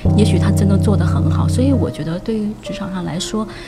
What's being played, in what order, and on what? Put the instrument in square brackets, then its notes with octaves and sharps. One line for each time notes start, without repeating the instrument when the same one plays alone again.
[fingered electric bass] F#2 D#3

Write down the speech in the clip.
也许他真的做得很好，所以我觉得对于职场上来说，